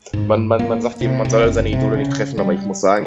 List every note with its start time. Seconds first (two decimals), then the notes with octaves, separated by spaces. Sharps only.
0.13 G#2
0.59 A#3
1.01 C3
1.25 C3
1.43 F#1
1.73 C3
1.94 C#3
2.38 G3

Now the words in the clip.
Man, man, man sagt ihm, man soll seine Idole nicht treffen, aber ich muss sagen,